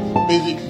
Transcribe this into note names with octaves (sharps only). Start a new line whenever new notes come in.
A5